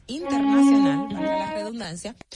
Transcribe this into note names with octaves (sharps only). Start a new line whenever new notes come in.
C#4
D#4